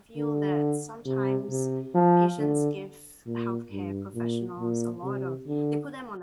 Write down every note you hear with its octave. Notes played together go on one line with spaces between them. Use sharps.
D3
C3
C3
F3
D3
A#2
G2
A#2
A#2
C3
D3